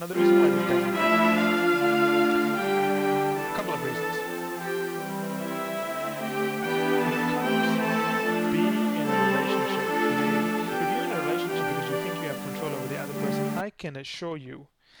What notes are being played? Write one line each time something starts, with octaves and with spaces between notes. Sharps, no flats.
F3 G3 C4 F4
F3 F4
F3 A3 D4 E4 E5
F4 F5
D3 A3 D4
D3 G3 D4 G4 G5
G4 G5
E3 B3 D4 A4 A5
F3 C4
G4 G5
E3 G3 C4
E4 E5
D3 A3 C4
G4 G5
E3 B3 D4 G4 G5
A4 A5
E3 A3 C4 G4 G5
A4 A5
F3 A3 D4
G3 C4 A4 A5
A4 A5
F3 A3 D4
F3 B3 D4 G4 G5
F4 F5
E3 B3 D4 G4 G5
D4 D5
D3 G3 B3 D4
D3 G3 A3 D4 G4